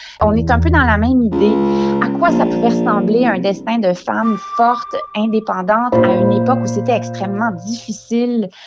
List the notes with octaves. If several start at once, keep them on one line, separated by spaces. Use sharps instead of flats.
E2
C#2
A#1
C2
D6
A#2 C5 B5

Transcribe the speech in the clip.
On est un peu dans la même idée. À quoi ça pouvait ressembler un destin de femme forte, indépendante, à une époque où c'était extrêmement difficile